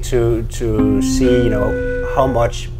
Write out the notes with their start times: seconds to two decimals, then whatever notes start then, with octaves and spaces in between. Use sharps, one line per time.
0.79 C4
1.24 B4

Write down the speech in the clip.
to to see you know how much